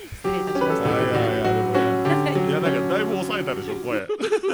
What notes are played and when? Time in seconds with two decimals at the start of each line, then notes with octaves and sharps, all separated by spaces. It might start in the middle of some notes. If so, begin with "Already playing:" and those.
0.24 F#3 G4
0.47 G4
0.55 C#4
0.61 B4
0.69 A4
0.84 A2 A4
0.92 G4
1.14 A2 F#4
1.44 F#3 F#4
1.74 C#4 F#4
2.05 D3 G4
2.35 F#3
2.65 C#4